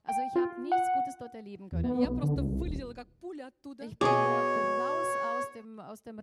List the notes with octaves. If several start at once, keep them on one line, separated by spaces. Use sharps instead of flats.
G5
F4
F#5
E2
B3
B1
D3
C#2
C2
D#1
B2 G#4 C#5 D#5 G#5 D6